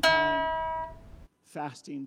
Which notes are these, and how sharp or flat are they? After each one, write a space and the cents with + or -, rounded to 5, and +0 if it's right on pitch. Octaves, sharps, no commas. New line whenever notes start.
E4 -40